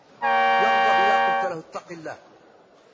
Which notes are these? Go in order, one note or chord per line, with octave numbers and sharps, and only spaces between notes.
A#3 C#5 G5 A#5